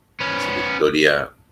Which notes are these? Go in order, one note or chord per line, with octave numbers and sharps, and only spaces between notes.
B3 C#4